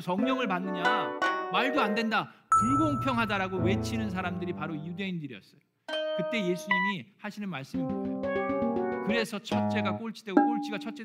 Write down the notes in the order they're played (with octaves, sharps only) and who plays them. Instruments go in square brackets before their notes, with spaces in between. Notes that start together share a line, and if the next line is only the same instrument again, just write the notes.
[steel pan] C4 E5 [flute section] B4 C#5
[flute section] D4 F#4 A4
[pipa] B4 [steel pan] F#5
[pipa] F#3 G3 F#4 [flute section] D#4 E4 [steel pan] F#5
[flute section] A#4 D#5
[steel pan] A4 C5
[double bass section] A1 E2 B2 [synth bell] E6
[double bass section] E2 A2
G2
[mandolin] D#4 D#5
[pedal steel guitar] B5
[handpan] C4
G3
C4
C#5
G4
C#4
A#3
F#4
B4
C#5
[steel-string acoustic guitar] G#2
[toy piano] D4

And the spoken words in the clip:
성령을 받느냐? 말도 안 된다. 불공평하다라고 외치는 사람들이 바로 유대인들이었어요. 그때 예수님이 하시는 말씀이 뭐예요? 그래서 첫째가 꼴찌되고 꼴찌가 첫째